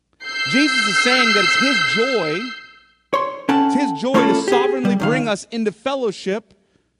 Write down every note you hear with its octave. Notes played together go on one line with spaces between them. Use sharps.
E6 G6 C7
C#5 C6
C#4 A4 F#5 G5 A5
A3 A#3 C#4 E4 F4 A4
G4 G#4
G3
C#2 D#3 F5